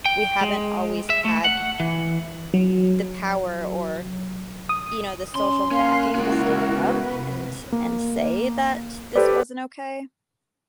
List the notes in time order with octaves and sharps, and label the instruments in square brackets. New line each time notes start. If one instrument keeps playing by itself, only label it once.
[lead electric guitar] G5
G#3
E5
A3
F#5
E3
[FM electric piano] F#3
D#6
[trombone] C#4 [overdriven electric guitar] C6
[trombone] A#3 [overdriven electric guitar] C#4 [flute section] F5 C6 [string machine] F#6
[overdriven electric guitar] G#3 C#4 [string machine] E4 A#4 [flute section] F#4
[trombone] B3 [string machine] B4
[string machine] C3
[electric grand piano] A#3
G4 A4 B4 C5 D5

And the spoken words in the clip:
we haven't always had the power or you know the social backing to stand up and and say that this wasn't okay.